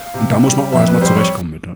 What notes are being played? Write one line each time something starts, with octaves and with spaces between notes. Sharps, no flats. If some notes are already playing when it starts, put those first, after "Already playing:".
Already playing: F5
C3
G3
F2 E5
B4
G3 C5
C#5